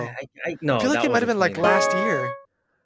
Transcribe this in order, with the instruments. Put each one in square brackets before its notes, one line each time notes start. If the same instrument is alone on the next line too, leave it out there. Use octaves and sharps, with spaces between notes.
[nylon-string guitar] G#4 D#5 [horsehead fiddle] C#5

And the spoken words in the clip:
I, I, I, no, I feel like it might have been like last year.